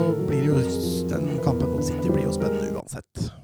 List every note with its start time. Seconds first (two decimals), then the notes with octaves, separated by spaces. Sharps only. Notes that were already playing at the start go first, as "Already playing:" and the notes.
Already playing: A2 D#3 A#4
0.09 A4
0.19 F#3
0.30 A4
0.51 F2 A#4
0.72 G#4
0.83 F3
0.93 A#4
1.14 E3 B4
1.30 A#4
1.38 B4
1.46 E2 A#4
1.62 B4
1.78 D3 B4
1.99 B4
2.09 G3 C5
2.40 G#3 A#4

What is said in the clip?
blir jo den kampen mot City blir jo spennende uansett.